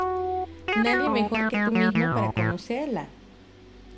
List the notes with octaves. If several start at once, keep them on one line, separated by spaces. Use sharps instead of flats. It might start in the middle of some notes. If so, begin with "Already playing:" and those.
Already playing: F#4
F#4
G#4
G#4
F#4
A3
G#3
A3
G#3
F#3
E3
B2
A2
A2